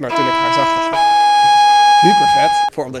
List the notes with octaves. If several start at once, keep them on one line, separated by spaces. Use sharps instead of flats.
E4
G#5